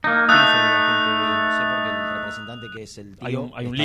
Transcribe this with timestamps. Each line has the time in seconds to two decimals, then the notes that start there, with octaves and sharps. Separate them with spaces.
0.04 A#3 D#4
0.29 A3 D#4 D#6 F#6